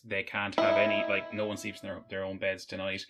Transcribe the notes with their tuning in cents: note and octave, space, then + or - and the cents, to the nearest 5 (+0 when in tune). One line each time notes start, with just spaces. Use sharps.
E4 +0 D#5 -15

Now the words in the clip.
They can't have any like no one sleeps in their their own beds tonight.